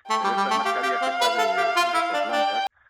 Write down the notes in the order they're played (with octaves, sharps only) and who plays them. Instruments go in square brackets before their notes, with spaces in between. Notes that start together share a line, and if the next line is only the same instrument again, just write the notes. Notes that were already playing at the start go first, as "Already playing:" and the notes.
[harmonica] A3 [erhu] G5
[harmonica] G3
G3
A3
[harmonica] G4 [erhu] F5
[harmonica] G4
C4
B4
A4
G4
F4
E4
D4
[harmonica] D4 [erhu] G5